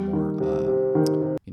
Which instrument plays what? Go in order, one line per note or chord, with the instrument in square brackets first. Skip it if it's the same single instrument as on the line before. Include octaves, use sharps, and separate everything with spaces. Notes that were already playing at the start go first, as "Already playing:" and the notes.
Already playing: [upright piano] G3
D#3
C3
C3
D#3
C3